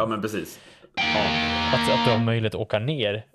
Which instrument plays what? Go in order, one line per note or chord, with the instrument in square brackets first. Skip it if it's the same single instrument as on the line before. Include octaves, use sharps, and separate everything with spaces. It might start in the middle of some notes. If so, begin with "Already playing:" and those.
[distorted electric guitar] A#3 G5